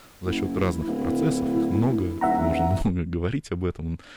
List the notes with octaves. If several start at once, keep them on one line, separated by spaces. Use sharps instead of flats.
F#1 E4
D1
D#1 E5 F#5 A#5